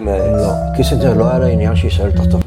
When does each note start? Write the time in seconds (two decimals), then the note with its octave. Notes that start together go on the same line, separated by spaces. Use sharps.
0.05 C#2
0.19 D5
0.24 C#2
0.34 E5
0.43 E3
0.48 F5
0.61 C#2 F5
0.81 C#2 E5
1.00 F3 C#5
1.14 A#4
1.19 E3 C#5
1.38 F2
1.57 F2
1.76 D2
1.96 D2
2.14 F3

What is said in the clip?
מהעץ. לא, קיסינג'ר לא היה לה עניין שישראל תחטוף